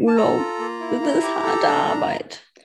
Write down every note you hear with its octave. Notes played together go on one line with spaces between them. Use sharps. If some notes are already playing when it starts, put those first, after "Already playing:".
A5
A4 A#5
F4
A#3
E4
E4
G4
A4
D4
D4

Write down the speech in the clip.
Urlaub. Das ist harte Arbeit.